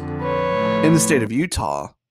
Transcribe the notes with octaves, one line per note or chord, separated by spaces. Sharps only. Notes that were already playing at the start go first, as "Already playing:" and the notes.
Already playing: F2 D3 F3
B4 C#5
A2 F3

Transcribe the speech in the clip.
in the state of Utah,